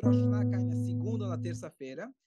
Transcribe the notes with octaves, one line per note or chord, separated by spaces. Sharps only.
A2 B3